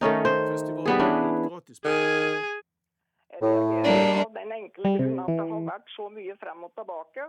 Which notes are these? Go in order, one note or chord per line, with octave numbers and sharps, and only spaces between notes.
D#3 A3 C#4 D#4
C5
G3 B3 G#4
E3 C#4 D4
D#3 G#4 G#5
A2
G3 A#3 D4
G3
C3
E3